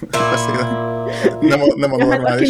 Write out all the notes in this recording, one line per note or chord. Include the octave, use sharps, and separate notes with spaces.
A#2 E4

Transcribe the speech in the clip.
beszélek. Nem a, nem a ja, normális.